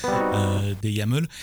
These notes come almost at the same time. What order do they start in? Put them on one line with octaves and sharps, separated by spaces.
B3 G3 C4 F#4 D#4